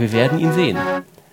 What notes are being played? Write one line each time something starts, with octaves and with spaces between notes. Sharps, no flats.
B3 F#4 B4
B3 F#4 B4
F#3 C#4 F#4 C#5